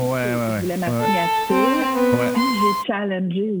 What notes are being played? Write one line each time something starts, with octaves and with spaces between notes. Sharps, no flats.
A4
C4
B3
C6